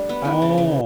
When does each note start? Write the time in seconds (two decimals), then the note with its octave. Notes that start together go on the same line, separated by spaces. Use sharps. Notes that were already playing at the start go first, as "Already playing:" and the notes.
Already playing: G3 A3 D4
0.09 B3
0.25 E3
0.42 C#3
0.58 C#3